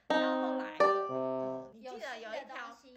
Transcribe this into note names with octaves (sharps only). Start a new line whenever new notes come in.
C4 D#4
G4 D5
C3